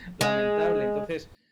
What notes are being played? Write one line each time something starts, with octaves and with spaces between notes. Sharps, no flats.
G#3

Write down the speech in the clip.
lamentable. Entonces,